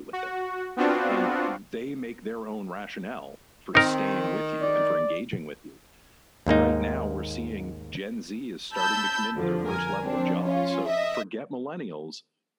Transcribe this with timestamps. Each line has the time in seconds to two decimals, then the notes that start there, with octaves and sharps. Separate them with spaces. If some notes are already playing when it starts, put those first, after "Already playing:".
0.13 F#4
0.77 B3 C4 D4 F4 F#4
3.75 D#3 C4 D#4 A#4
4.62 D5
6.47 D#2 G#2 A#3 D#4
8.73 A5 B5 E6 G6
9.37 F2 D3 F3
9.68 A#4 G#5
10.04 F3 C4 D4
10.45 C#4 F4
10.89 D#5 E5